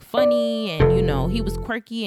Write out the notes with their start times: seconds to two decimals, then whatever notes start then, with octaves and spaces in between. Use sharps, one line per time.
0.17 D5
0.80 F1 C3 A4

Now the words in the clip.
funny and, you know, he was quirky